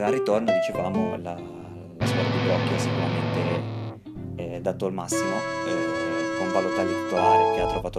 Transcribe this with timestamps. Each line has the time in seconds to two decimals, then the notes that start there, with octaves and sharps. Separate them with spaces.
0.07 G4
0.31 E2
0.48 E5
0.75 C5
0.94 A3
2.01 D#2 A2 C3 B3
5.12 E4 C#5
7.17 E4 A4 G#5 A5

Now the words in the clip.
al ritorno, dicevamo, la, la squadra di Brocchi ha sicuramente eh, dato il massimo eh, con Balotelli titolare che ha trovato